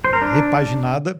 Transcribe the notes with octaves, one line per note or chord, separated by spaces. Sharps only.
C5
A#4
D4